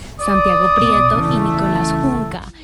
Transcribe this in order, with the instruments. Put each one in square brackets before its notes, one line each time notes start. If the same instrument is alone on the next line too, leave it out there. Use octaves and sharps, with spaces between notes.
[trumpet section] D5 D#6
[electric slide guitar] B2
[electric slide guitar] C#3 E3 [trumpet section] A3